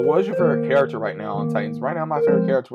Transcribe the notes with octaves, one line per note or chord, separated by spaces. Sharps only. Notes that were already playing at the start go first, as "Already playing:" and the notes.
Already playing: F3 A#4
C5
D#3 A#3 A#4
D#3 A#3
A#4
F3 G#3 C4 C5